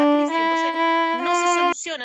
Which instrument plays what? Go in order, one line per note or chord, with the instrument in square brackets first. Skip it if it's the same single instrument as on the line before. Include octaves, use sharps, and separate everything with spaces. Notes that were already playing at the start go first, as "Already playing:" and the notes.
Already playing: [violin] D4
E4
E4
F4